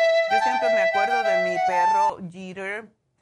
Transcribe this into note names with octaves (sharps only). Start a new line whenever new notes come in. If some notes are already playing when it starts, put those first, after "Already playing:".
Already playing: E5
G5
A5
G5
E5
G5
G5
E5
F#5
A5